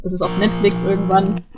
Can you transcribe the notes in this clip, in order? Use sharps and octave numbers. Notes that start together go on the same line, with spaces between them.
F3 A#4